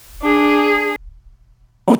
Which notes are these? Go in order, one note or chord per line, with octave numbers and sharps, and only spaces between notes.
D4 G#4